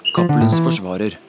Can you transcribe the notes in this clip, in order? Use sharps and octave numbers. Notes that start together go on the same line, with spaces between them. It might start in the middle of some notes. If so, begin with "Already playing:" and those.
F3
D3
A2
E3